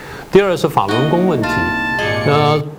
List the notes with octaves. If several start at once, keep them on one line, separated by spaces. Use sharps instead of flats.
A#3 D#4 E4 F#4 D#5
C2 C3 F4 A5
G#1 A#2 F4 G#4 D5 D#5 C#7